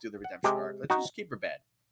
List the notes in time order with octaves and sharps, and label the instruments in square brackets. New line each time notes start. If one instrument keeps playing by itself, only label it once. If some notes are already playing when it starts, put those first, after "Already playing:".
[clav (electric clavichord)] F#5
C3 G#3 G4
D#4 F#4